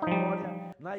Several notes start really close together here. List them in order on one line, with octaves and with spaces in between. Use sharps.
D#4 F3 G3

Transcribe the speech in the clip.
a glória na